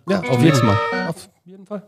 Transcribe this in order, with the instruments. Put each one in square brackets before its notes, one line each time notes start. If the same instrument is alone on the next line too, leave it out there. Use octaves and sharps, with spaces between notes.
[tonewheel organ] F4
[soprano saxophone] B3 [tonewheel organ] F#5
[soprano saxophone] C#5 [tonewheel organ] D5 D#6 E6
[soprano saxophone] A#4
[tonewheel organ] F#3 B3 F#6